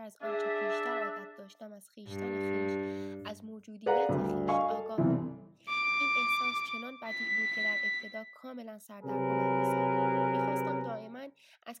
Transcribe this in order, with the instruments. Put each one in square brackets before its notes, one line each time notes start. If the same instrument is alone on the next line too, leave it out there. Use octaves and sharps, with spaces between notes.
[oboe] D4 [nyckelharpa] G#4 [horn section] E5
[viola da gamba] G2
[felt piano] G#4 B4 D5 F5 F#5 A#5
D2 G2
D#5 F5 G#5 C#6
A4
G1 C2 C3 E3
[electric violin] D6
B6
[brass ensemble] C3 F#3 G#4 A#4 B4